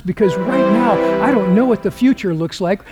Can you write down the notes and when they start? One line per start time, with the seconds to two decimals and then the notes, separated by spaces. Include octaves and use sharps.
0.22 E3 G3 C4 E4 B4
0.51 C5
0.79 B4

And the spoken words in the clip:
Because right now, I don't know what the future looks like.